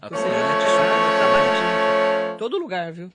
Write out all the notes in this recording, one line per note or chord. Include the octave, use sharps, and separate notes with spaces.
F3 A3 C#4 C#5